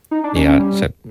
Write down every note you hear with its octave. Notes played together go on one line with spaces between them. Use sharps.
D#4
D4
C#4
C#4
G3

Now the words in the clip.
ja se